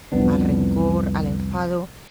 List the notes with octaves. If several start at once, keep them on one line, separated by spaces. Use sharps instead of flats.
C2 F2 B3 D4